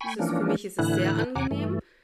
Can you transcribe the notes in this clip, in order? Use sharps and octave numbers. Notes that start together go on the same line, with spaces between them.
G5 G#5 B5 C#6
E3 F3 A#3 C#4 D4
A2 D3 E3 E4 F#6
E2 C3 F#5 G#5 A#5 D6
G2 E3 A3